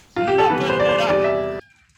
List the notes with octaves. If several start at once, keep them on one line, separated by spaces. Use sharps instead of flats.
F4
G4
A4
C3 E3 G3 B3 B4
C5
D5
C5
E2 C3 G3 D5
E5